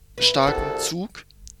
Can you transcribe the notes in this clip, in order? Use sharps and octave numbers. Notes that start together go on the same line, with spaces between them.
E4 B4
C2 F#4 A4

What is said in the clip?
starken Zug.